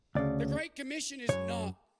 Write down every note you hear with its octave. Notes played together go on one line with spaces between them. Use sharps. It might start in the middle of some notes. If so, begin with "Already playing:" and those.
D2 C#3 D5
F#2 C#3 C#5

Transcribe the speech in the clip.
The Great Commission is not